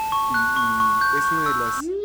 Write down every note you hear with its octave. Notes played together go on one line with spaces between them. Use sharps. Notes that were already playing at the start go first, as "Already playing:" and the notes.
Already playing: A5
C#6
F#6
C#6
C#6
G6
C#6
E6